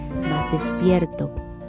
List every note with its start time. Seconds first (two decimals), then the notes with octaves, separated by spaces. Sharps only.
0.11 C4
0.22 F#4
0.35 B3
0.59 A#3 F4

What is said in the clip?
más despierto